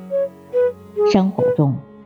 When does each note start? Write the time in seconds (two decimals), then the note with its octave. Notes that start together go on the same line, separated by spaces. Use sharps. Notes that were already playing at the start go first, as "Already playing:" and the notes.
0.11 C#5
0.53 B4
0.96 G#4
1.38 B4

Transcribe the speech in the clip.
生活中，